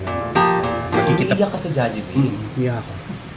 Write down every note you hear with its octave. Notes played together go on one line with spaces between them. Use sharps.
A#2
F3 A#3 G4
A#2
F3 A#3 G4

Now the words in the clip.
Ano, sabi niya, magkikita Umiiyak ka sa Jollibee. Mm, umiyak ako.